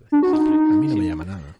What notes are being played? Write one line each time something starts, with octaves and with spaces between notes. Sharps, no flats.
D4
F#4
D#4